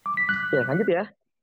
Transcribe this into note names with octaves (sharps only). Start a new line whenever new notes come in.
D6
B6
F#6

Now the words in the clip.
ya lanjut ya